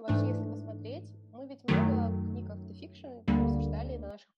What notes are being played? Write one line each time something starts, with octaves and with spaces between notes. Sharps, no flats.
G#2 E3 A3 D4
F#2 D#3 F#3 A3
D2 D3 G3 A#3